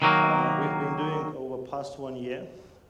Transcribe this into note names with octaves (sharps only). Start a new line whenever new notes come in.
D#3 F#3 A#3